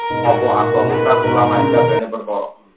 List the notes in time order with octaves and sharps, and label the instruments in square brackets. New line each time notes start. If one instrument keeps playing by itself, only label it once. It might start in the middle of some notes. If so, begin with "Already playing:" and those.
Already playing: [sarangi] A#4
[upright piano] G#2 B2
[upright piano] A#2 [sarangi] F#4
[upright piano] G#2
[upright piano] A#2 [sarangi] F#4
[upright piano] G#2 B2
[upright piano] A#2 [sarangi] B4
[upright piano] G#2 B2 [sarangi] A#4
[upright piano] A#2 C#3
B2 D#3